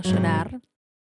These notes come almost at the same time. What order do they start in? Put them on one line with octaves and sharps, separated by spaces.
F#3 G#2 C3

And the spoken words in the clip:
llorar,